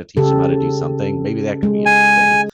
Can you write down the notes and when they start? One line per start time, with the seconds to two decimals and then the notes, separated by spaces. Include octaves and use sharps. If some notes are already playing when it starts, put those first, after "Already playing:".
0.17 C#3 G4 A4
1.63 G#3
1.86 G#5